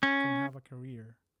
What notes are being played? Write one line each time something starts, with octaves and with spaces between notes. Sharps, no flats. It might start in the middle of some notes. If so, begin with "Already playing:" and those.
C#4